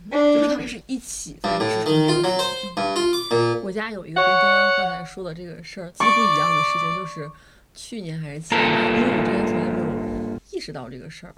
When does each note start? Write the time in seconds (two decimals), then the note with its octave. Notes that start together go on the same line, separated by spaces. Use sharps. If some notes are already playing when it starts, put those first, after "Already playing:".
0.11 D4
1.44 G2
1.60 A2
1.86 D#3
2.08 F4
2.24 F#3
2.39 C5
2.77 G2
2.96 F4
3.13 D6
3.31 A#2
4.16 C#5 F#5
6.00 D5 C#6 D6
8.52 G2 A#3 F4 A4 A#5